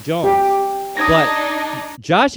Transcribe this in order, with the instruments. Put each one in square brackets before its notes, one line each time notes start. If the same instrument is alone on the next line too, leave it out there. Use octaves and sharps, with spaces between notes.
[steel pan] G4
[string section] D4 D#4 [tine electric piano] D#6 G#6 A#6